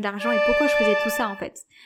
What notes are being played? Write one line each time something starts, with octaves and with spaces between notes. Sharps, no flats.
D5 A5